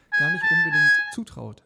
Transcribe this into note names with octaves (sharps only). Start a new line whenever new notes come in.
G#5
A5
G#5